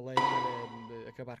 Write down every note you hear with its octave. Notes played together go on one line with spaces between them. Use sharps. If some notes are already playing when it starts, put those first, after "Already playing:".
B5